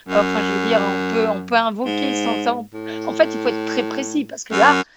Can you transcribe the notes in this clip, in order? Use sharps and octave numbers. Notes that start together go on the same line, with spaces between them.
F#2
G#2
A2
F#2